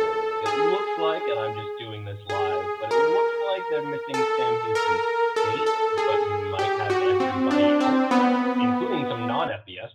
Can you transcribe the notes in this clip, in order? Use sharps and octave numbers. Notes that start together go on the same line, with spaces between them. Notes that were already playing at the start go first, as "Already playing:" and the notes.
Already playing: A4
G#4
G#4
A#4
A4
A#4
A4
A4
G#4
G4
F#4
C4
D4
C4
B3